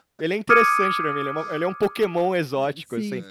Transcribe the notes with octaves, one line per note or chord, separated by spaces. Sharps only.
D6 D#6 F6 G#6 C#7 D#7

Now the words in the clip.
Ele é interessante pra mim. Ele é, uma- ele é um Pokémon exótico, Sim, assim.